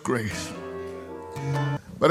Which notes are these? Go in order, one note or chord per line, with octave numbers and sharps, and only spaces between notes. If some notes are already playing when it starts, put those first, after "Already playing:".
F2 D#4 B4 E5
F#4 G4 C#5
E4 A#4 A5
C#3
D4 E4 A4 A5 C6 E6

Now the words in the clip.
grace. But